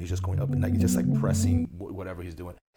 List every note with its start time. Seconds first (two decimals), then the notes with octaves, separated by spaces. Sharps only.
0.10 F#2
0.33 C#3
0.49 B3
0.57 F#2
0.73 A3
0.80 F#3 B3
1.04 C#3
1.12 A3
1.27 F#2
1.43 B3